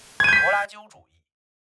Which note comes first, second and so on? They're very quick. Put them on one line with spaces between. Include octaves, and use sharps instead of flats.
G#6 D#7 G6 B6